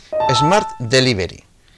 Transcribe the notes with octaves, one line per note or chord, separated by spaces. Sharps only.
D#5
A5
E6
A5